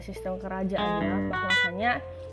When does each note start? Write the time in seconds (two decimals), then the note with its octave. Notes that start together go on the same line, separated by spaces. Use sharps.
0.78 G#3
1.01 G2
1.33 F#4
1.50 B4